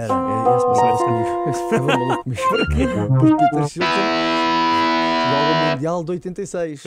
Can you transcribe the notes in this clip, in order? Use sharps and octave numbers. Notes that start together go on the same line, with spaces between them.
C4
B3
A#5
F4
A#5
C5
F6
D2
C5
G#2
C3
D#4
F5
D3
B3 E4